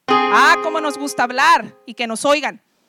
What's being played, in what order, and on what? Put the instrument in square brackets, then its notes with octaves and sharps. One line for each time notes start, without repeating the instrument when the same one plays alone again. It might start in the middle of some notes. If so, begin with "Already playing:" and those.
[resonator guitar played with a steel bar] C4 G#4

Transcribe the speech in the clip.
Ah, cómo nos gusta hablar y que nos oigan